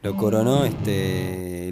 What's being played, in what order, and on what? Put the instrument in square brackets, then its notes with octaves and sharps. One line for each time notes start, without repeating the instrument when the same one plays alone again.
[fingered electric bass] G3
E1 C3 D#3 E3
G#2 C#3